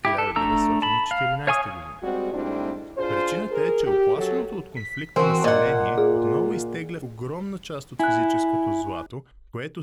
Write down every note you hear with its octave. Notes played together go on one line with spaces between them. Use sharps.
E4 G4
A4
A3 D4 A#5 E6
A5 B5
F5
C#5 F5 G#5 C#6 D#6
G3 G#3 C4 F#4
G#2 G3 A3 C4 D4 E4
D4 F4 G#4 C5
G#4 A#4
G4
F#2 F#3 A4
B6
E3 C4 F#4 A#4 G#5
A#2 A#3 D#5 F#5
F4 G#4
E4 G#5 F#6